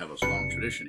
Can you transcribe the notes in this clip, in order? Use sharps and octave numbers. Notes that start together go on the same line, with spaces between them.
F#1 C3 G3 D4 B4 C#7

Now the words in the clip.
have a long tradition